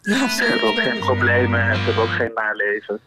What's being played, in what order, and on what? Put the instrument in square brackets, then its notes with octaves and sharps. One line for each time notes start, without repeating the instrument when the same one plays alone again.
[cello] A3 [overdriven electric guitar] B3
[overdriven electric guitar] A#4
[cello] G2 B3
[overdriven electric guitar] F3 A#3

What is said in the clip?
Ja, Ze hebben ook geen problemen en ze hebben ook geen naar leven.